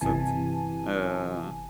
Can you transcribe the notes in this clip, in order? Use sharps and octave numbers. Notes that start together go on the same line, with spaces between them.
G1 C3 E3 G#5 A5